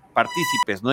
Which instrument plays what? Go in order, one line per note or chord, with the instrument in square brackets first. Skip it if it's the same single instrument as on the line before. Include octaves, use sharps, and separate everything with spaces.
[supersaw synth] B5